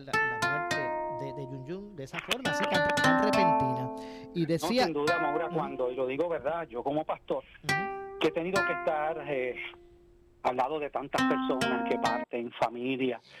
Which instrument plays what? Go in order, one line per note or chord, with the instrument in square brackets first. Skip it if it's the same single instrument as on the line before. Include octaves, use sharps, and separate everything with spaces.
[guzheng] A4
F4
D#4
D4
D4
D4
C4
A3
F4
G4
F4
C4
A#3
D#4